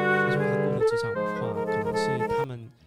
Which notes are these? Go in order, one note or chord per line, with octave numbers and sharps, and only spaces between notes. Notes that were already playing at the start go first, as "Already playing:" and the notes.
Already playing: G2 D3 G3 F#4
G#4
A4
A#4
G#2 F3 G#3 C5
B4
A#4
A#4
A4
A#4
A4
A4
A#4